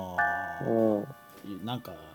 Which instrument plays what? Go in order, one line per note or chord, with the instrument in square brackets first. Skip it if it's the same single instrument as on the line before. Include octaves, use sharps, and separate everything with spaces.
[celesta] F5 G#5 D6 F#6 G6 A6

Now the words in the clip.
うん。あ、なんか